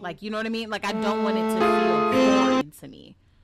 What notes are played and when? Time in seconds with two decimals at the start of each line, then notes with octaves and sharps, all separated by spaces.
0.89 A3
1.60 F4 G#4
2.12 C4